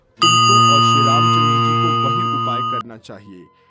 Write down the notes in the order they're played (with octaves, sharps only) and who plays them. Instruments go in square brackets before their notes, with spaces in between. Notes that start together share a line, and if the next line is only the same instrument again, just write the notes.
[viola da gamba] A#2 [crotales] D#6 F#7